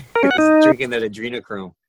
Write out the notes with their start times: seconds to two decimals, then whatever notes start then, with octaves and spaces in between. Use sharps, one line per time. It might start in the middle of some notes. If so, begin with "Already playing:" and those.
0.15 A#4
0.23 C#4
0.31 F#5
0.38 D#4